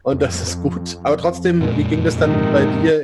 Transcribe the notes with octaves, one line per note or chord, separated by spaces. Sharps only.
F2
F#2 A#2 G#3
G#2 C3 D#3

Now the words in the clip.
und das ist gut. Aber trotzdem, wie ging das dann bei dir